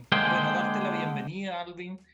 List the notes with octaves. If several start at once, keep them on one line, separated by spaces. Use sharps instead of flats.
D3 G#3 A#3 G#4 C5 G5